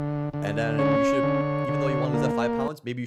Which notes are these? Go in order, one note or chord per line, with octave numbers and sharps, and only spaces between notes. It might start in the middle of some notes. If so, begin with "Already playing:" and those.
Already playing: D3
D3
C#4 C#5
D3
D3
A#3